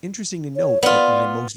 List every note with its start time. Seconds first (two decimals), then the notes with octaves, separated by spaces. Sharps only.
0.56 C#5
0.83 B3 F4 D5